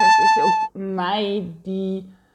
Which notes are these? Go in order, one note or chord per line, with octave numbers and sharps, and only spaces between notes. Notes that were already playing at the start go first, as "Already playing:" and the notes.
Already playing: A5